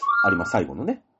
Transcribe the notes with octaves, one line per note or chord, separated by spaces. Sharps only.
C#6
D6
F6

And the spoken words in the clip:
あります。最後のね、